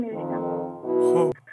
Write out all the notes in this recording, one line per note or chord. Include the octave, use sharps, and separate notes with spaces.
F2 D#3
B2 F#3 E4 F#4